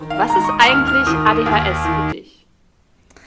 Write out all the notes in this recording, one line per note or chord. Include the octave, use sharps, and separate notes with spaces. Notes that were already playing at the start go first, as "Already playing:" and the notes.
Already playing: D#3
F5
G#3 A#5
C#6
D#6
D#2 F6
F6
D#3 D#6
D#6
D#2
D#3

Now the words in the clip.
Was ist eigentlich ADHS für dich?